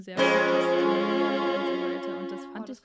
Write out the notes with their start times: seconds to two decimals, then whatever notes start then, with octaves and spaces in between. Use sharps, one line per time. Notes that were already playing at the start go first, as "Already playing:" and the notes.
0.17 F2 G#3 C#4 F4 C5